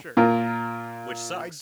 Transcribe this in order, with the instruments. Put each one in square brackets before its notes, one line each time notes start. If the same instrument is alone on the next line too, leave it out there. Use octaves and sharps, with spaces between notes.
[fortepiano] A#2 F4 A#4